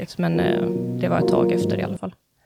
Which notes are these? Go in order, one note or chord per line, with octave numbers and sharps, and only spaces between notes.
F#3 A#3 F4
B2
F#3 A#3 F4
G#2